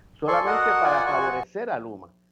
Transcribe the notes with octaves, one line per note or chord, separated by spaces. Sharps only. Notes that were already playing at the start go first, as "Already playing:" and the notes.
A4 D5 G#5 C6 C#6
F#4 A#4 D#5 F#5
F4 D5 F#5 G#5
F#4 G#5 C#6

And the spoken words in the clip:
solamente para favorecer a Luma.